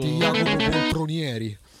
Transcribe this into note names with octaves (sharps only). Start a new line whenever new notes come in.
G#3 B3 B4
A3
G#3 C#4 C#5
A3
B3 D#4 B4